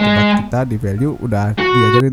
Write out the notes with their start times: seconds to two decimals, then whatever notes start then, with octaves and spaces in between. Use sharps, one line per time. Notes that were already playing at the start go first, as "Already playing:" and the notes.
Already playing: G#3
1.58 F#4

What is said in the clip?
tempat kita di value udah diajarin